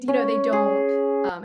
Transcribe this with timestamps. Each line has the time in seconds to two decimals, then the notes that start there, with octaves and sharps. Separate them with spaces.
0.08 C#4
0.53 G#4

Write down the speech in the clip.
you know they don't um,